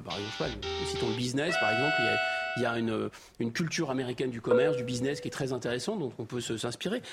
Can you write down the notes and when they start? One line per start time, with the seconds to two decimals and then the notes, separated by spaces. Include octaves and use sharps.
0.11 G3 D4
0.44 A#1
0.63 E2 G4 A4 A#4
0.96 C#4 A4
1.49 E5 F#5
4.51 B4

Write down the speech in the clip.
Par exemple, je sais pas, citons le business, par exemple. Il y a, une, culture américaine du commerce, du business qui est très intéressante, dont on peut s'inspirer.